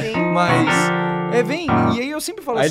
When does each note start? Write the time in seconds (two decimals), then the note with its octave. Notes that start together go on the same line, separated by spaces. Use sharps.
0.14 F3 D#4
0.48 B2 D#3 G#3 C#4 E4 F#4
0.67 D3 F3 D4 G4 A4 A#4
1.68 F#2 A#2 D#3 F#3 G3